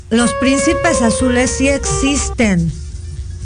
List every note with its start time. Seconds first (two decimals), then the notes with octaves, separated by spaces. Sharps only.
0.19 C#5
0.52 C#5
0.85 C5
1.19 A#4
1.84 G4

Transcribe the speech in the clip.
Los príncipes azules sí existen,